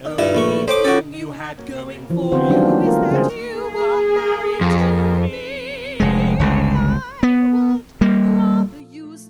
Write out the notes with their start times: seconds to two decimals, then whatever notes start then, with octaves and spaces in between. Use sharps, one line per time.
0.18 G2 E4 F4 B4 E5
0.35 A#1 A3 C#6
0.68 A4 C5 C#5 G5 D6
0.85 C#4 F4 F#4 A4 D7
2.10 E3 F3
2.32 D3 B3 C4 F4 F#4 C5
2.50 D#3 F#3 G3 C#4 D4 F4
2.65 A#3
2.85 A3 F4 A#4
3.11 C#3 G#4 C5
3.54 G#4
4.61 F2
6.00 F1 G#3
6.40 G1 C#2 C#3
7.23 B3
8.01 G3 A#3